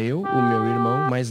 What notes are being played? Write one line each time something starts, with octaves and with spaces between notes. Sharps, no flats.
G4
G4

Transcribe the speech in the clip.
eu, o meu irmão mais